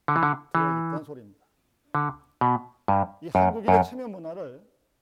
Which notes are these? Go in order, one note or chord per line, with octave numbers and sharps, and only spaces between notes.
D3
E3
D3
E3
D3
B2
G2
F#2
F#2